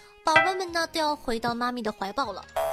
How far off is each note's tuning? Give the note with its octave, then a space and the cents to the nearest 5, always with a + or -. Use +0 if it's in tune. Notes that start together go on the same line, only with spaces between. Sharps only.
E5 +0 G5 +0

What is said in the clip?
宝贝们呢都要回到妈咪的怀抱了。